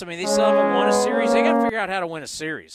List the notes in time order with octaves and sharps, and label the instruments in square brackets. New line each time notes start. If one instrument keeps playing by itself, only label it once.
[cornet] G#3 [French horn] C#4
[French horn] B3
[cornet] A#3 [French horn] C#4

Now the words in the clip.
I mean, they still haven't won a series. They got to figure out how to win a series.